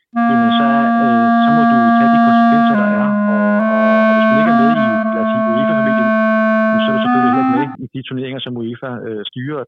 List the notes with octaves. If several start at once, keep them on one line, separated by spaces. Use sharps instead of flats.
A#3
G#3
A3
A#3
A3
A3
B3
C4
D4